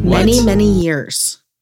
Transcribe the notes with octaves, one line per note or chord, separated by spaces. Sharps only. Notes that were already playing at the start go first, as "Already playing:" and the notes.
Already playing: G#1 G#2 D#3 G#3
A#3
A#4
G#1 G#2 D#3 G#4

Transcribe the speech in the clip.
many, What? many years.